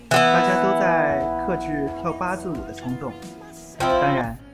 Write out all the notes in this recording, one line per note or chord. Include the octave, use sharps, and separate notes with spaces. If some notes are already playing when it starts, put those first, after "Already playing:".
E3 B3 E4
F3 C4 E4